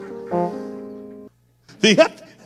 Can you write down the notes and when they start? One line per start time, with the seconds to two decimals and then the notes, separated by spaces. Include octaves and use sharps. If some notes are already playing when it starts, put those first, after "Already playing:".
Already playing: G3 A#3 C#4
0.10 A#3
0.31 F3 G#3
0.53 C4